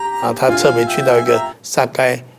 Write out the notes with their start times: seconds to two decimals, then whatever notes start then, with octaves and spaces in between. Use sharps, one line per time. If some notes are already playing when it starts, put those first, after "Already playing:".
Already playing: G4 G5 A#5
0.49 F4 F5 G#5
0.87 E5 G5
1.16 G#5
1.25 E5 G5
1.35 A#5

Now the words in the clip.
然后他特别去到一个撒该。